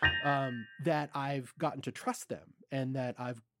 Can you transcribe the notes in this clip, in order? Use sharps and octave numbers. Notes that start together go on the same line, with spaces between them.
G6 A6 A#6 D#7 F7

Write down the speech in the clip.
um, that i've gotten to trust them and that i've